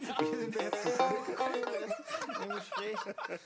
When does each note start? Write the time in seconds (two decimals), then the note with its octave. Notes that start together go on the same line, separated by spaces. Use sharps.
0.19 D#3
0.59 F3
0.73 G#3
0.86 B3
0.99 C4
1.40 C4
1.54 B3
1.67 G#3